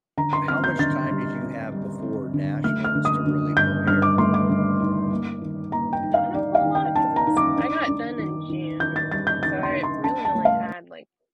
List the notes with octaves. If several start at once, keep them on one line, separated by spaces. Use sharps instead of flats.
D3 A#5
C6
C4 F6
G6
D3 A6
G3
C4
G3
C4
D3
A3 F6
F6
D3
D#6
D3
G2 G6
G2 F6
D6
A3 C6
D6
D3
D#4
A#3
D#3
A#3 A#5
G5
D#4
F5
D#4 D5
F5
D#3
G5
D#4 A5
A#5
D#4
D6
D4
D4
D#3
D#3
D#3 G6
A6
G3 A6
G6
D#3 A6
C6
D4
C6
D4 A5
A5
A3
F5